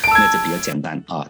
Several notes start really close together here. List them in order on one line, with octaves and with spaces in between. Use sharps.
D7 A5 E6 G#6